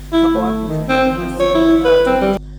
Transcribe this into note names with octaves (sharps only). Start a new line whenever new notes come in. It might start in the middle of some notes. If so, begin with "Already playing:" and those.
E4
A3
D#3
C4
F3
C#5
E4
B4
C4
G3